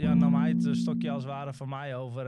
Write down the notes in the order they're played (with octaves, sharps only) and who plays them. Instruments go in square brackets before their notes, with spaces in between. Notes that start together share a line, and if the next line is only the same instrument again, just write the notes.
[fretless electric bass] F3 A#3